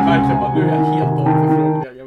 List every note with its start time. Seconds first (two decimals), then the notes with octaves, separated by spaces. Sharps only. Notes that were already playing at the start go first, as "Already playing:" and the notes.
Already playing: C#2 F#5 G#5
0.08 C3
0.31 C3
0.55 D#3
0.78 D#3
1.02 C3
1.26 D#3 G5 A5
1.49 D#3